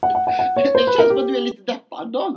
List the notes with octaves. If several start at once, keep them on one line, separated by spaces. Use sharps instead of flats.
F#5
F#5
F#5
F#5
C#5
C5
B4
A#4
G4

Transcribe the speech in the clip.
Det känns som att du är lite deppad Don.